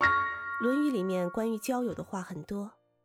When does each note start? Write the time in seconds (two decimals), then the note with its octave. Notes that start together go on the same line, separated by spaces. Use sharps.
0.01 C#6 F6 A#6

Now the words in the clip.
《论语》里面关于交友的话很多，